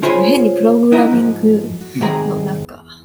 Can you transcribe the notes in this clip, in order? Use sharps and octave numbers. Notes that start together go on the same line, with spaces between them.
C#3 F4 C5 C#5 G#5 B5
B3 D#4 E4 D#5 F#5 A#5
G#2 F3
G#2 C3 D#3 G#4 A#5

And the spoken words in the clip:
じゃあ変にプログラミングうん。のなんか、